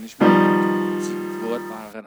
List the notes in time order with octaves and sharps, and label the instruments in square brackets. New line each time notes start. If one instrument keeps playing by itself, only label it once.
[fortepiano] B2 D#3 F3 G3